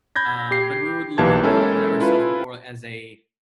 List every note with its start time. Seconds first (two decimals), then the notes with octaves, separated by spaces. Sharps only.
0.16 B5 G6 G#6 A#6
0.51 G4 C7
1.18 B1 E3 A#3 G4 A5 G#6
1.43 G#3 C#4 E4 A4 A#4
2.01 E4 F4 B4